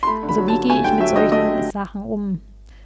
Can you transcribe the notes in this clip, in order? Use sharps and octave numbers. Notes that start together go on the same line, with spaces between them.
C6
A3 B5
D3
B5
F#3
A5
D3
A3 G#5
D3 G5
F#3 E5
D3 D#5
A3 D#5
D3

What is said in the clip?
Also wie gehe ich mit solchen Sachen um?